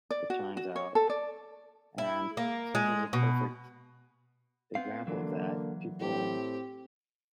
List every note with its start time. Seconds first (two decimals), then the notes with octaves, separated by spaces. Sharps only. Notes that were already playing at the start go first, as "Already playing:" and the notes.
0.11 D5
0.30 F#4
0.57 F#4
0.76 C#5
0.95 A4
1.10 D5
1.98 E4
2.37 A#3
2.75 G#3
3.13 B2
4.75 B3 C4 F5
5.07 D3 E3 F#3 A#3
6.00 A2 C4 G4